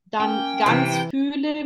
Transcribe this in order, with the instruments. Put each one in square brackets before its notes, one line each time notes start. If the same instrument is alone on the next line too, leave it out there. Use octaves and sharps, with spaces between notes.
[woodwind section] A#3 C#4 [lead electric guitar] G5
[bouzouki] C3 [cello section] E3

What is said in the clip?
dann ganz fühle